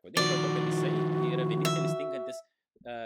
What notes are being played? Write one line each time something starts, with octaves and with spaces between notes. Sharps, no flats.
D#3 F3 F#4 D5
E5